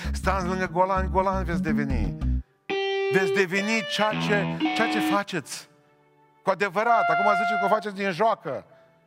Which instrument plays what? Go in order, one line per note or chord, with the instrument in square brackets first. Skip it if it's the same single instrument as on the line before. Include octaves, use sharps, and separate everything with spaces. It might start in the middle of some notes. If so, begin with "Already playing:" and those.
[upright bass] C#2
C#2
D2
E3
C#2
G3
B1
F#3
A3
D#1
D#3
B1
[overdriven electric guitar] G4
D5
E2
D#4 F#5
[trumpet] F5